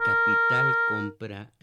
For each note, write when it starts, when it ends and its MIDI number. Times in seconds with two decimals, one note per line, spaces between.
0.01 1.10 70